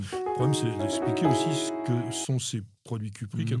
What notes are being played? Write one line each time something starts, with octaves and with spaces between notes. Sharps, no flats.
F#4
G#4
D#4 F#4
C#4 E4
E4
D#4 F#4
E4 G#4